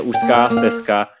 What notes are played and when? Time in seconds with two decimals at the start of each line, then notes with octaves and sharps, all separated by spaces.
0.14 G5
0.22 A#3
0.35 F5
0.50 A#3
0.57 F5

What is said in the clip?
úzká stezka,